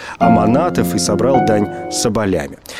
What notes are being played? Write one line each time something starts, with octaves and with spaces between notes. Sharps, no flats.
F2 F5
F2
F2
F3
G#1 F#5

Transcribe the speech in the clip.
аманатов и собрал дань соболями.